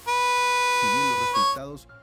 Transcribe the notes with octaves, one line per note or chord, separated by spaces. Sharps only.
B4
C#5